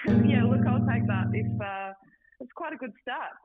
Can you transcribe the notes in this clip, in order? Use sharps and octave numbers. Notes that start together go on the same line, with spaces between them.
G2 A#2 G#3